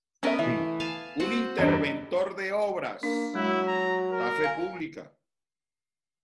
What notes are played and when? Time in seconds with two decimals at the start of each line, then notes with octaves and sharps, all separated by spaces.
0.23 A3 B3 C#4 A#4 D#5 E5
0.39 E3 E5
0.80 F5 G#5 A5
1.20 C4 F#4 F#5
1.58 E2 G2 A4 D#5
3.03 A#3 D4
3.35 F#3 G#3 E4
3.68 A#5
4.11 A#4
4.44 F5 G#5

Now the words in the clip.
Sí. Un interventor de obras da fe pública